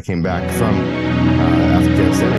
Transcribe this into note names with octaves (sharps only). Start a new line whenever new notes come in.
E2 B2 F#3 C#4
D#4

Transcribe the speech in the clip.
came back from uh, Afghanistan. I